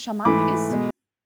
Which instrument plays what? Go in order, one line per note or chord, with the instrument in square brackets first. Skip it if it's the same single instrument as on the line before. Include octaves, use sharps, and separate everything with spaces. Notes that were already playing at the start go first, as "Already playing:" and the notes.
[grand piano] G#2 E3 A3 B5 D6
B2 G#3